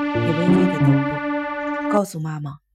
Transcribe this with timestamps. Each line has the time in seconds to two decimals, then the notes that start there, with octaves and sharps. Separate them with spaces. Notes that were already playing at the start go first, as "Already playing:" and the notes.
Already playing: D4
0.15 A#2
0.47 F#3 C#4 E4
0.80 C#3